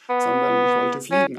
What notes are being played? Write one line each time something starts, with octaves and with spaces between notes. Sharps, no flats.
B3
C#4